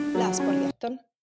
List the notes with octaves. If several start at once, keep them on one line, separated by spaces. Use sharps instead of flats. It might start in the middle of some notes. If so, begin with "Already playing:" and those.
Already playing: D4
F#3
C#4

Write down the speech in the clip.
läsbarheten